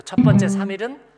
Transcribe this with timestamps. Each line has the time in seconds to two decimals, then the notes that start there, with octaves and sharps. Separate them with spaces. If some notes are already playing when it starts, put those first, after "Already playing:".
0.18 B3
0.23 D#3
0.29 B2
0.34 G3